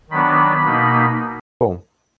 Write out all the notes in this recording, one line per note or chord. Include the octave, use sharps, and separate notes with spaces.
D#3 F#3 B3 D4 B5
B2 A#3 D#4